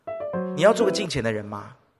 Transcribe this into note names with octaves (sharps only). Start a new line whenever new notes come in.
E5
D5
F#3 C5
C4 E4 B4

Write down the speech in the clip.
你要做个敬虔的人吗？